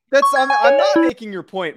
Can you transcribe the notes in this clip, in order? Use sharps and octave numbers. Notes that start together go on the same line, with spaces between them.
C#6
G#6
G#5
C#5
D5
E4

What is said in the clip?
That's I'm, I'm not making your point.